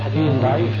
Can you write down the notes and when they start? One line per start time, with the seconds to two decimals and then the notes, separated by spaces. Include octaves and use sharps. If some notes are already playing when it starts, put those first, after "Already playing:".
0.16 D#3
0.27 C3
0.39 A#2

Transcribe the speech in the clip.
حديث ضعيف